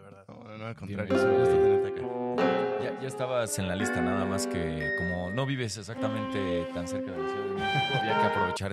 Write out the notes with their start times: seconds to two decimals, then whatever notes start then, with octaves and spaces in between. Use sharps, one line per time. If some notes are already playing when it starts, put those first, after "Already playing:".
1.10 C4 F4 G4
2.00 B2
2.38 F#3 A3 C4 G#4
3.10 G#4
3.48 D4
3.80 B3 F#4 G#4 A6
4.16 G3
4.81 G3 A#6
5.94 C4
7.15 G4
7.58 G5
8.07 G#3 A#4